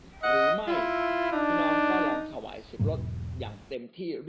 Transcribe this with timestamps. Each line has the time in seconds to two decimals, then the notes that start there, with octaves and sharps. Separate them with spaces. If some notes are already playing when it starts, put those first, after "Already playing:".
0.23 D#5 F#5
0.67 E4 F4
1.32 D4 D#4
2.79 E1 G#2 F#3 A#3